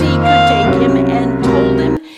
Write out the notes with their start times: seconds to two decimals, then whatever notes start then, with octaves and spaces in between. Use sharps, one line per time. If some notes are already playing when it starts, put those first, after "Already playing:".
Already playing: F2 D#3 A#3 F4 C5
0.23 F5
0.63 C2 C3 F#3 C#4
1.42 C#2 C3 F#3 A#4